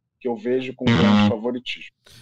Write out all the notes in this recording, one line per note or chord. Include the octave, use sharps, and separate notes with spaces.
A#2
E2
G#2